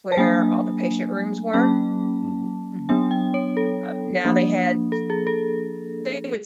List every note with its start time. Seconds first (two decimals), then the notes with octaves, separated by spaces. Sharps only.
0.12 A5
0.17 F#3 A#3 D4 G#5
1.53 F#3 A#3 C#4 A5
2.89 F#3 B3 D4 G#5
3.11 G5
3.34 C#5
3.57 A4
4.25 F3 A#3 D4
4.92 A4
5.10 G#4
5.27 A4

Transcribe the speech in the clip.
where all the patient rooms were. hmm hmm Uh, now they had they would